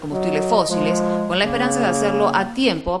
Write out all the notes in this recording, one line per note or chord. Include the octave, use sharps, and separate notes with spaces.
F#3 D#5
F3 G#3
C#3 A#3